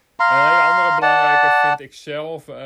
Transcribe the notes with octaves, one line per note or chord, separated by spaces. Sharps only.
F5 A#5 C6
D5 F#5 A5